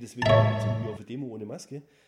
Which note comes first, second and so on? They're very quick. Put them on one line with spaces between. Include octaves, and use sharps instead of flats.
A5 E5 C#5